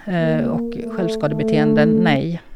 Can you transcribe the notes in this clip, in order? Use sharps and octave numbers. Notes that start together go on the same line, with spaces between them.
A#3
A3
A3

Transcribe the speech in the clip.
Eh, och självskadebeteenden, nej.